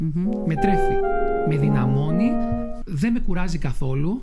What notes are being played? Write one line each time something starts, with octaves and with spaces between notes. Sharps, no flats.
F#3 G#3 B3
B2 G4 G5
C#2 A#2 G#4 F5
G#3 C4
A#3 D#5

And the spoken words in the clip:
Με τρέφει με δυναμώνει, δεν με κουράζει καθόλου.